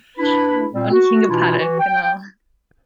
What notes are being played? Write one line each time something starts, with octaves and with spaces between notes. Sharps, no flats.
D4 E4 B4 B5
A#2 G3 C4
F#4
B2 E3 D4 E4 F4
E3 F#4
G5